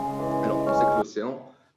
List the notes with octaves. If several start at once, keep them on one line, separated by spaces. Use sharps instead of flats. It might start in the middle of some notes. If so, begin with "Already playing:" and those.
Already playing: C#3 G#3
E3
C#4